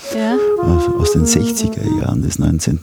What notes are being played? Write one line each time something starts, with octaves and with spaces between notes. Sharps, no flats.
C#5
G#4
F4
F4
G#4
A#3
A3
D#4